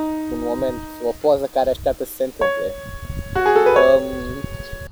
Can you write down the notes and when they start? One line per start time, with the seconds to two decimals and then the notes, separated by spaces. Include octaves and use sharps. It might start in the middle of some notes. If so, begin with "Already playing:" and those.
Already playing: D#4
2.41 C#5
3.35 F#4
3.46 G#4
3.56 A4
3.66 B4
3.76 C#5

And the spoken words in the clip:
un moment, o poză care așteaptă să se întâmple. Um,